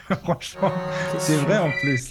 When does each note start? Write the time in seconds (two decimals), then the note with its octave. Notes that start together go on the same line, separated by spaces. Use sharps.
0.54 D#3 F3 F#3 F#4 C#5
1.64 B6 D7